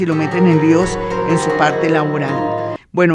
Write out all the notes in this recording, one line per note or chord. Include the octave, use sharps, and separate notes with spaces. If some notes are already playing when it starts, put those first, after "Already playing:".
Already playing: A2
G4 A4
F#3
G#4 A#4
A2 A4 B4
F#3 B4 C#5
F#2 A#4 C5
G4 A4
D#3 F#3
F#4 G#4
F#2 E4 F#4
D#3 F#3
A2 D#4 F4
E3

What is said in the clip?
y lo meten en líos en su parte laboral. Bueno,